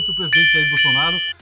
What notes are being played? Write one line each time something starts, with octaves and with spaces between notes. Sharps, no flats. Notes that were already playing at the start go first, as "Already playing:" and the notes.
Already playing: F#7
A6 D7 G7
A6 D7 F#7